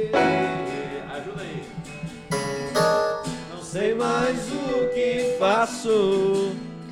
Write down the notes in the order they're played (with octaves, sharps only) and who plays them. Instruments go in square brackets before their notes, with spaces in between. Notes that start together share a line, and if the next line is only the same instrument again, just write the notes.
[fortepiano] C#4 E4 F#4 B4
[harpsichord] C#3 F5 B5
D4 D#4 G#4 A#4 C#5 A5
[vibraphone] B4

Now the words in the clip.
Ajuda aí. Não sei mais o que faço.